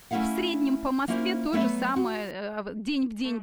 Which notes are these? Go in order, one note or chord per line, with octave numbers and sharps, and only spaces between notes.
A3 C#4 D#4 E4 F5 F#5
A#3 C#4 E4 F4 C5
F#3 A3 B3 B4 C#5 E5
F#4